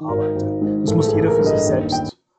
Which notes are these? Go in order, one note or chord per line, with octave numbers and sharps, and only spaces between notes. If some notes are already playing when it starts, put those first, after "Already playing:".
Already playing: D#3
G#1 A#4
G#1
G#2
A1 A4
A4
G#4
A1
A#4
G2
D#5
D#2
G5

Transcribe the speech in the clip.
arbeite. Das muss jeder für sich selbst